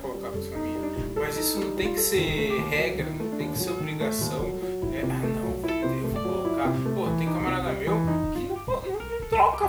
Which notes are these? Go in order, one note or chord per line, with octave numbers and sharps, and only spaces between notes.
G3
A4
D#4
G3
G3
A4
D#4
G3
G3
A4
D#3
A3
D#2
F#3
D#3
A3
D#2
F#3
D#3
A3
D#2
F#3
F#3
E4
C3
A3
F#3
E4
C3
A3
F#3
E4
C3
A3
E3
D#4
C3
G3
E3
D#4